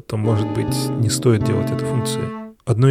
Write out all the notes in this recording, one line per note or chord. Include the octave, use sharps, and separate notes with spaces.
D#2 D4 G#4
C3
C3 A3